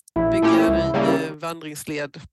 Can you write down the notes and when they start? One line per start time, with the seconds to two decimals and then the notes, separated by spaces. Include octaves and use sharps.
0.16 A#1 E4
0.42 A#2 A3 C#4 G4
0.68 C#2
0.94 C#3 G3 A#3